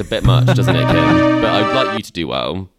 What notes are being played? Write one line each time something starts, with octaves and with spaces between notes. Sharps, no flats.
B2 C4
D#4 D5
G4 D5 E6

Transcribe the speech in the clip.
a bit much, doesn't it, Kim? But I'd like you to do well.